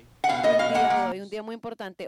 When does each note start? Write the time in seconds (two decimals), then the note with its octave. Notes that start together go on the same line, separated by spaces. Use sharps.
0.24 F#5
0.29 B2 F5
0.43 B2 D#5
0.59 B2 F5
0.74 A#3 F#5
0.90 A#3